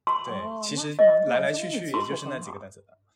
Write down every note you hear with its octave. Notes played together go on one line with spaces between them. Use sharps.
C6
D#5
C6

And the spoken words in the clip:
对，其实来来去去也就是那几个单词，